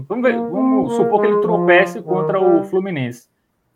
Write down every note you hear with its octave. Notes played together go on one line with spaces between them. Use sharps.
A#3
C4
A#3
G#3
F3
D#3
G3